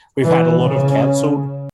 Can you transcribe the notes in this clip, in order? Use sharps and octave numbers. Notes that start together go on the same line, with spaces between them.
E3
C#3